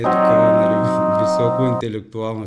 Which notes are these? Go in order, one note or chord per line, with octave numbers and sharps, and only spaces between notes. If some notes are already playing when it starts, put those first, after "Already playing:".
F#3 C4 D#4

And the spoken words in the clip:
е така нали, високо интелектуална.